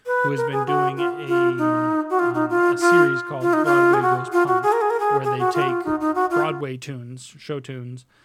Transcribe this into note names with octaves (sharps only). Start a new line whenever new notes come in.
B4
A#4
G#4
F#4
F4
F4
D#4
F#4
F4
D#4
F4
F4
F4
D#4
F4
G#4
F#4
F4
F#4
G#4
A#4
G#4
A#4
G#4
G#4
F#4
F4
F#4
F4
D#4
D#4
F#4
F4